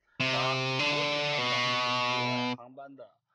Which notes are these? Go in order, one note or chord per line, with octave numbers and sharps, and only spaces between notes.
C3
D3
B2